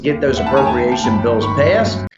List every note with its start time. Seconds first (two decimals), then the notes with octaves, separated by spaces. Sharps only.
0.10 D#2
0.27 F1
0.37 E5 F#5
0.47 D#3 A5 B5
0.57 G#5 A#5
0.66 F1 G5 A5
0.86 D#2
0.92 G5 A5
1.04 G1 A5 B5
1.23 D#3
1.42 G1 B5 C#6
1.61 F#2
1.81 G1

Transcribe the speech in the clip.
get those appropriation bills passed